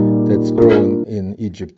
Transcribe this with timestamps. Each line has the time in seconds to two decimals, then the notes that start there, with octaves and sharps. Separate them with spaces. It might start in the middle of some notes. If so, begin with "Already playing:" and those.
Already playing: A#2 G3 A#3 D#4
0.58 A#3 D4 F4 A#4